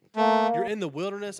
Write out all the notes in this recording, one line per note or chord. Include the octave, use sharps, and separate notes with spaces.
A3 A#3